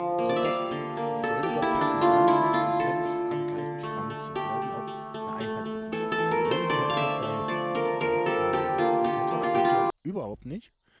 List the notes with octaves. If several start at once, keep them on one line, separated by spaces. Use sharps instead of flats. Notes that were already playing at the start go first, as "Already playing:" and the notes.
Already playing: D3 F3
A#3
D5
E5
G3 F5
D3
A#3
D3 A4
G4
A#3
E4
D3
D4
A3 F4
D3 E4
D3 F4
D3 A4
D3
D3
D3
A3
A3
A3 G4
A3
A3
A3
A3
A3
E3 A4
A4
E3
A#4
A3
C5
D3 D5
F5
A3 E5
A3
F3 D5
D3 A#4
F3 A#4
G3 A4
D3 G4
A#3 F4
D3 G4
A#3
F4
G3 G4
F4